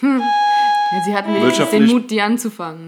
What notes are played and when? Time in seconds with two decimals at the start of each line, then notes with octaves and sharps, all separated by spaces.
0.20 G#5
1.26 E4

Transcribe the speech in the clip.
Ja, sie hatten wenigstens den Mut, die anzufangen.